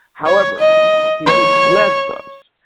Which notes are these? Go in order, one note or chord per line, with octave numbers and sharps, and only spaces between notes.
C#5
D#5
C#5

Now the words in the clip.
However, He will bless us